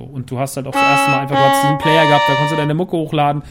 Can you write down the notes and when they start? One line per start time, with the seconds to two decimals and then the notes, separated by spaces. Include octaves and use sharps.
0.73 C#4 E6
1.33 C#4
1.83 D5 A#5